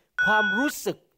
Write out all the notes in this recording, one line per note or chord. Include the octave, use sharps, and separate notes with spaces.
F#6